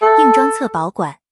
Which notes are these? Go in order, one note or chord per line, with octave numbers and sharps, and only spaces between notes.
A4